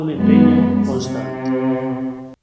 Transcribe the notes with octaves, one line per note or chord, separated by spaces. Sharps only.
F#2 G#3 B3
C3